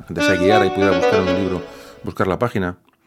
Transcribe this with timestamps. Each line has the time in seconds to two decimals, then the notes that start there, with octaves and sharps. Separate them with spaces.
0.20 D4
0.51 F#4
0.81 D4
0.91 C#4
1.02 B3
1.12 A3
1.26 C#4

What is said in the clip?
la gente se guiara y pudiera buscar en un libro, buscar la página.